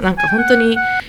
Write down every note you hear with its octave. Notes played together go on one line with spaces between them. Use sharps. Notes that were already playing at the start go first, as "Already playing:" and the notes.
G#5
G5
F#5
F#5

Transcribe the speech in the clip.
なんか本当に